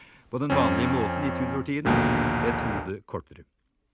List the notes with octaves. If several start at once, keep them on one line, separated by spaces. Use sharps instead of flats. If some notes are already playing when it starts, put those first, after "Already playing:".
F2 C4 C#4
A#1 D#2 B2 D3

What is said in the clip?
På den vanlige måten i Tudor-tiden, et hode kortere.